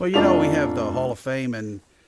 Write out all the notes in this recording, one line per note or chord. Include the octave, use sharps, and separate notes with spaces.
F1 D4 F4 F7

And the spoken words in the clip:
Well, you know, we have the Hall of Fame, and